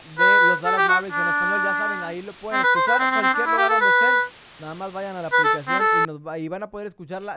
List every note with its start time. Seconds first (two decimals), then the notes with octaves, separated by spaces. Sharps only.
0.19 B4
0.65 A4
0.77 G4
0.88 F#4
1.12 D4
2.52 C4
2.63 B4
2.75 C5
2.87 B4
2.99 C4
3.11 C4
3.22 C4
3.34 D4
3.46 E4
3.57 G4
3.69 A4
3.80 B4
5.32 B4
5.44 A4
5.68 C4
5.79 A4